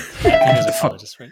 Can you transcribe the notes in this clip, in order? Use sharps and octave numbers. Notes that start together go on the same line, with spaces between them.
F5
E5
G5
E5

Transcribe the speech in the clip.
mean? I think there's a right?